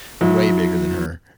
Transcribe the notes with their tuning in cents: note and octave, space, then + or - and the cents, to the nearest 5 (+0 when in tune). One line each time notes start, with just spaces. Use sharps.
F#3 -45 E4 -30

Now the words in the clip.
way bigger than her.